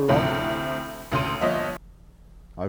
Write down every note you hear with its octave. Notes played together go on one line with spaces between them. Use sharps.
D2 A2 C3 F3
A1 D2 C6 D#7
G1 F3 C#5 D#5 E5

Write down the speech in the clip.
loved one, our